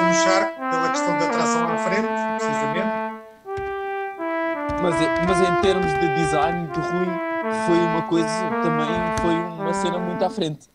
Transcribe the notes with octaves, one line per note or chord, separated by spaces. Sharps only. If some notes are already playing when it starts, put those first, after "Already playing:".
Already playing: E4
C4
D4
A#3
A3
A3
A3
A3
G4
E4
D4
E4
F4
G4
F4
E4
A3
A3
A#3
A3
G3
A3